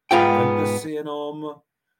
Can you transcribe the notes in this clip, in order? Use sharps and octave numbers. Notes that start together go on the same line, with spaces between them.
G#2 B3 F4 G5